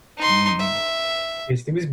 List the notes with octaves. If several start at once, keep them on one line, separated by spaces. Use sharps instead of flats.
D#4 C6
E5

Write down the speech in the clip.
Hmm, Geçtiğimiz